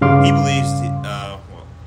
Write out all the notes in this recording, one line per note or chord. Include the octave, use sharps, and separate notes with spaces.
G2 C#3 F5 C6 D6